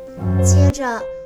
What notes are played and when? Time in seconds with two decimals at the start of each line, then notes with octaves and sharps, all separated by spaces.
0.18 F#2